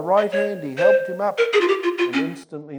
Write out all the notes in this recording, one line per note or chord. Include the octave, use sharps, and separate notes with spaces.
D#5
C#5
C5
A#4
G#4
F4
G4
F4
F4
C#4